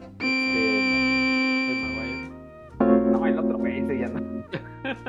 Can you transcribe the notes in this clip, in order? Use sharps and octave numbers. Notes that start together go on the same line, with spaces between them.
C4 D7
A3 C4 F4 F#4 C#5